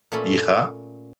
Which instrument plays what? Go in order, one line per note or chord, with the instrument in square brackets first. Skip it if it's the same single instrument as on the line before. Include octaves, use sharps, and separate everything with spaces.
[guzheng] A#2 A3 C#4 A4 B5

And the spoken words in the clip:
Iha.